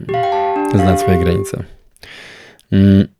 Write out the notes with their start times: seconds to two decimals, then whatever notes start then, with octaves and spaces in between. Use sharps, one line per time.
0.09 G4 F5
0.23 G5
0.32 G4 A5
0.56 D4
0.79 G4 F5
1.02 G4